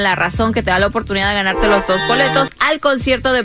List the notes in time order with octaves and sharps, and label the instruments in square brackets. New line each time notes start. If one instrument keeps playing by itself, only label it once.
[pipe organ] E4 G4 A4 A#4 C5
D#3 G4 A#5 G6 A6 A#6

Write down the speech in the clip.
la razón que te da la oportunidad de ganarte los dos boletos al concierto de